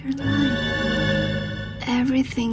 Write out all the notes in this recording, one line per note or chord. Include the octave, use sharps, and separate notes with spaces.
G#1 D#2 C#5 F#6 A6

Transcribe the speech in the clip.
your life, everything